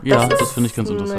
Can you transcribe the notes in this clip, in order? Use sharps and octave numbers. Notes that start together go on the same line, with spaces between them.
C5
F#5
C#5
C5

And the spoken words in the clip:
Ja, das, das finde ich ganz interessant.